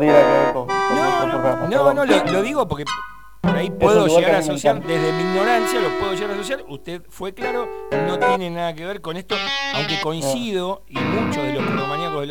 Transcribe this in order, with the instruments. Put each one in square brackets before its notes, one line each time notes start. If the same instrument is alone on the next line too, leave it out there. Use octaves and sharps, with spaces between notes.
[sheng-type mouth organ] B3 D#4 F4 G#4 A#5
G4 B5 D6
E4
[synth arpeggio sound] B3 D4 D#4 C5 F5 F#5
C3 E5 D#6
B5 C6 D#6 F#6
F3 G3 B4
[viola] E4 F#4
[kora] G4 A4
C#3 G#3 D#4
[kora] G3 F5 [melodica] B4 F#5
[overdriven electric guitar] G3
C#4
G#3
G3
[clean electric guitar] G2 B2 D#3 B3 D#4 F4
D4
D#2 B2 F3 G3 A3
G4